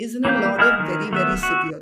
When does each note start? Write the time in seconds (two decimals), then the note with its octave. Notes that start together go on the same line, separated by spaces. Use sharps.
0.25 E3 A#3 G4 F5 G6
0.58 B3 E4 G#4 D#5 F6
0.80 D#3
1.13 A3 B3 E5
1.43 F#4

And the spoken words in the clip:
is in a lot of very, very severe